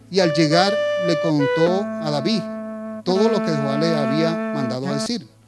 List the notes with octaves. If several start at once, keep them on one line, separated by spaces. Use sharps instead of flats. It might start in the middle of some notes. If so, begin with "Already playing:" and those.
D5
D5
B4
A3
B3
A3
F#3
A3